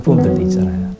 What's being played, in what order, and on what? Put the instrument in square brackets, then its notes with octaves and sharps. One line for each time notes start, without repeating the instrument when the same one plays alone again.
[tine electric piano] E3
D#3
B3
F#3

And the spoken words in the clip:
부분들도 있잖아요.